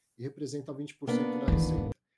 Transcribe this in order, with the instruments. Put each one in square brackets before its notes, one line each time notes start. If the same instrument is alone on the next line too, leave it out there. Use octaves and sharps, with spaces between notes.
[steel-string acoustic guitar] A#3 B3 D4
[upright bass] E2 D#3
G#2